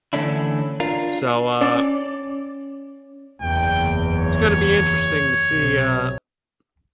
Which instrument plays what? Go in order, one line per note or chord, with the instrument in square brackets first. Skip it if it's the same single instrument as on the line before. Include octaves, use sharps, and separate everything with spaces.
[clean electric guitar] D3 E3 A3 C#4 D4 E4
D4 F4 A#4
[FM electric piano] C#4 [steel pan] D5
[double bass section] F#1 E2 [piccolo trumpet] G5
[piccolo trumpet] C#5
[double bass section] B1 C3